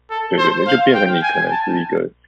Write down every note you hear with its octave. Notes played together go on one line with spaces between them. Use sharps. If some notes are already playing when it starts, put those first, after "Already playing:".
A4
C5
F5
G5
G#5
A5